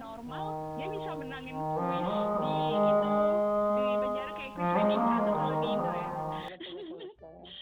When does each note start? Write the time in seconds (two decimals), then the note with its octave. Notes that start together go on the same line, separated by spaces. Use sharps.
0.22 D#3
1.47 D#3
1.78 F3
2.00 F3
2.09 G#3
2.39 D#3
2.70 G#3
3.02 G#3
4.57 F3
4.77 G#3
4.98 A#3
5.18 G#3
5.34 D#3
5.49 D#3
5.65 G#3
5.80 F3
6.12 D#3